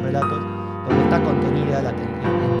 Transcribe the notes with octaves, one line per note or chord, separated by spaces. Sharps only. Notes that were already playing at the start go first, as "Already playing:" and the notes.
Already playing: G2 F3 A#3
D#6
F1 F2 D3 G3 A#3
G1 G2 F3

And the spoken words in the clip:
relatos, donde está contenida la ten- en- en